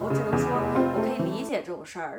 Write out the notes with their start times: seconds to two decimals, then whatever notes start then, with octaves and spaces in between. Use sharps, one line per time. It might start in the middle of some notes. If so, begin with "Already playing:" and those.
Already playing: F1
0.10 C#3
0.32 E2
0.54 F1
0.75 C4 F4
0.98 A3
1.19 E3